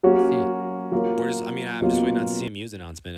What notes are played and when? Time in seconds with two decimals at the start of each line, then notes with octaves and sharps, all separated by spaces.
0.03 F#3 A#3 C#4 F#4
0.92 F#3 A#3 F4 A#4
1.81 B2 F#3 A#3 C#4 F4